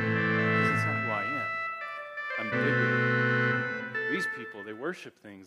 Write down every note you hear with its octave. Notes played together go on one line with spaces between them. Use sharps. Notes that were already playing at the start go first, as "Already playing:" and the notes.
Already playing: A2 E3 A3 C4
D5
E5
D5
D5
C5
D5
B2 A3 C4 B4
A4